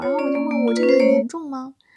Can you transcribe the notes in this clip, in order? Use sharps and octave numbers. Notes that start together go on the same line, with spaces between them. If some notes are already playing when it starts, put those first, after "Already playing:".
F4 C#5
C#4 D5
A#3
A#3
F4
B4
C#4
C5
A#3 C#5